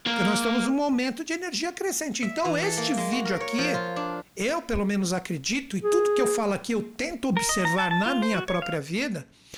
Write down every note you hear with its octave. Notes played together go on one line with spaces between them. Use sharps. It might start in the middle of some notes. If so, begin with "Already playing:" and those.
A#3
E5
E3
A4
A#3
G#3
F#4
A#4
C#5
F3
F4
D4
G#4
A#4
D#5
A#5
A5
A5
F4
C5
F#4
C#5
F5